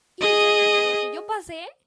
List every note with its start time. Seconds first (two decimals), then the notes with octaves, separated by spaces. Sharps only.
0.21 G#4 D#5